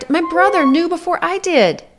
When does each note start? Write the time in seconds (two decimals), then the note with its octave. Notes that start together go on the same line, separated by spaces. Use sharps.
0.23 C6
0.34 C5
0.46 C#6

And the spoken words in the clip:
To, my brother knew before I did.